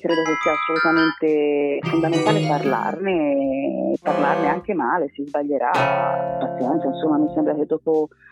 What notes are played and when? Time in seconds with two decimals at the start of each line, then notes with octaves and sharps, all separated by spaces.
0.09 B5 G#6 B6 F#7
0.26 G#5 E6 C7
0.41 D#6 D7
0.55 E6
0.76 F6 G6 A6
0.96 B5 G6 A6 G7
1.83 D3 D#3 F4 G4 E7
2.12 D#4 F#4 B4 G5 B5 D6
2.25 D#3 F4 G#4 A#4 C#5 D#6
2.42 F#4 F5
2.65 G#3 D7
4.05 E3 F3 G3 B3 C5 C#5
5.74 C#3 F3 A3 C#4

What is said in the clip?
credo che sia assolutamente fondamentale parlarne, parlarne anche male, si sbaglierà, pazienza, insomma mi sembra che dopo